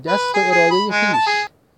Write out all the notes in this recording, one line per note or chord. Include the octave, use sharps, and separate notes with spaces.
B4
G#4
G#4
B5
G#3
A5
G#4